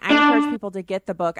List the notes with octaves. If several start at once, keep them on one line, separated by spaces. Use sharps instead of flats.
D4